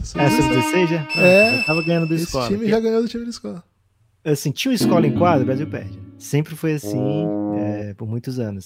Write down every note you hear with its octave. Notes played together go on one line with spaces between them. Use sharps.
D#4
E7
C3 G#3 A3 B3 D#4 F4
G#2 C#4 D4
G#2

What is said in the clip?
Sub é Sub-16 já? Pronto, é. Já tava ganhando do esse escola. time já ganhou do time da escola. Assim, tinha uma escola em quadro, o Brasil perde. Né? Sempre foi assim, é, por muitos anos.